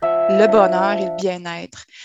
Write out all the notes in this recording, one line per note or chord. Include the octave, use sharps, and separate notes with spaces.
F3 E5 F#5
D4